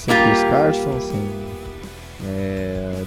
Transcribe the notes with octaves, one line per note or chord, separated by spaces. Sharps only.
G3 A#3 F4 G4